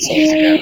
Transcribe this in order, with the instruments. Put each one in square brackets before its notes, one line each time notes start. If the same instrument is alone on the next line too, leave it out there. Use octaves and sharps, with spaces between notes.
[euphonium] D#4